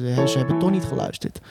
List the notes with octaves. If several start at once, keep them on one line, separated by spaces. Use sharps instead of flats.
E3 A4 C#5
E3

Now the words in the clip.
ze hebben toch niet geluisterd.